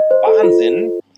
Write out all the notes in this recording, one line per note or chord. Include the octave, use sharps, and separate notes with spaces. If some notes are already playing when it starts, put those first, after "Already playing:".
Already playing: D#5
C5
A4
F4